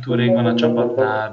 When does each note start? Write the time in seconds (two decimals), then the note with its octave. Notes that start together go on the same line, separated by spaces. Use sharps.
0.09 A#2 E3
0.27 F#3
0.44 E3
0.62 D#3
0.79 B2
0.97 C3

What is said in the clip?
túl rég van a csapatnál,